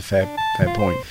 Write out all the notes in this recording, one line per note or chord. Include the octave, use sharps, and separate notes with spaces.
D4
A5
F4
C5